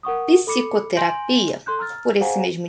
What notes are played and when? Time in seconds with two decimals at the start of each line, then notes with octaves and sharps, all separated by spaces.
0.03 A#4 F#5 C#6 D#6
0.47 A4 B5 D6 C#7
0.97 G#5 C6 G6 A#6 D7 F#7
1.66 A4 C6 F#6 G6
1.79 A#5 E6 F6 A6
2.20 G#4 C5 F5 F#5 G#5 A#5